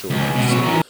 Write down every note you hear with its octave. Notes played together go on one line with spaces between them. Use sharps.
C#2
B2
B2 C#5
E3 A#4